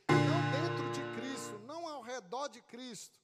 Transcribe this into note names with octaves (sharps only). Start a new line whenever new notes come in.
A#2 D3 C7